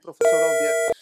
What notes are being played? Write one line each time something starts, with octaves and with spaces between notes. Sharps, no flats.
A#4 E5